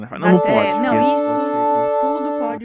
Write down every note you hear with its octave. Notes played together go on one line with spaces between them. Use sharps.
D4 A4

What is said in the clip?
né? Não, não pode. Não, isso pode que... tudo pode